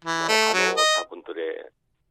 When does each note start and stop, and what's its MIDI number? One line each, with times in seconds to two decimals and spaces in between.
0.05 0.26 52
0.28 0.49 57
0.53 0.69 54
0.77 0.98 75